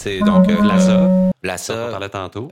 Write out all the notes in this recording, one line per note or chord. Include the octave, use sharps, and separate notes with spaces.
G#3
F#3
G#3
G#3
F#3